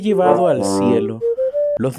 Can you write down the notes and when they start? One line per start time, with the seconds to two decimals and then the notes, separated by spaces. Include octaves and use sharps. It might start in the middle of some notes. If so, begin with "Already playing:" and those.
0.09 G4
0.24 A#2 D3 D5
0.36 F5
0.46 D5
0.56 G2 C5
0.73 G4
1.21 A#4
1.37 C5
1.53 D5